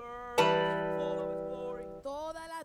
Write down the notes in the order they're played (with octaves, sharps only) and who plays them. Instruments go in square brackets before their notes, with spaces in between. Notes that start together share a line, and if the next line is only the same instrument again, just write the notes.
[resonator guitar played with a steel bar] E3 G3 B4 A5